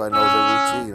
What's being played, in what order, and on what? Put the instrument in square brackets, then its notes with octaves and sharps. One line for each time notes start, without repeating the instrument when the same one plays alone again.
[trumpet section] C#4 [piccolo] E6